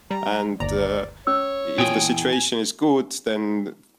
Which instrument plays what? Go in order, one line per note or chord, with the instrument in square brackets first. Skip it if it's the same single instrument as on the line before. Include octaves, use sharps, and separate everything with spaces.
[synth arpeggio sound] G3 [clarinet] A#5
[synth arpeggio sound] G1 D#2 A#5 [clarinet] D5
[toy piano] C#4 E6 [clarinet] C#5
[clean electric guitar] E2 G5 G#5 [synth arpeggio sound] A#2 D#6
[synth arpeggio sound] G#5